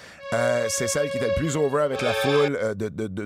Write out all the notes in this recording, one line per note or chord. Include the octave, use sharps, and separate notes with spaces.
C#5
A4 C#5 G5 D#6 A6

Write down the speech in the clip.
Euh, c'est celle qui était le plus over avec la foule euh, de, de- de